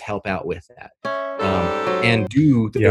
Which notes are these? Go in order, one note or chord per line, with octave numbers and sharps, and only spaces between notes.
C#4 E5
G#2 G3 G4 A4
F#3 C5